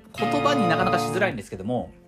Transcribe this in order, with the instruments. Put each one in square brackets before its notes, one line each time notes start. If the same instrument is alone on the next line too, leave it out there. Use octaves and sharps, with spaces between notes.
[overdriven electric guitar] A#2 [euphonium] D3 [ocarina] F5 [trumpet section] D#6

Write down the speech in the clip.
言葉になかなかしづらいんですけども、